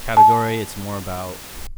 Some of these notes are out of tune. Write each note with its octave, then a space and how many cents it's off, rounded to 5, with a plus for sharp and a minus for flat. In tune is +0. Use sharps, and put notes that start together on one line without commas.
A5 -30